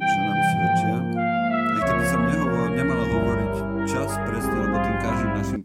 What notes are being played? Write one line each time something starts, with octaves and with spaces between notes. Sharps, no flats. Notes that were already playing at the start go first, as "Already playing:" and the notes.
Already playing: C3 E3 G3 G5
G#2 F3 A#3
F5
E5
C#2 C3 F3 A#3 C#4 C#5
C#5
A#4
G1 G2 G3 C#4 E4
A#4
G#4
A#1 G#2 G3 C4 G#4
F4
E4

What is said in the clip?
že nám svedčia. Aj keby som nehovor, nemala hovoriť čas presný, lebo tým každým našim